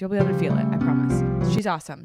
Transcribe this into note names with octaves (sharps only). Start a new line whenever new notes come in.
C#3 F3 G3
C#3 G3 A3
C3 B3 C#4
C2 F3 G3
C3 E3 F#3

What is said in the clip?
You'll be able to feel it, I promise. She's awesome.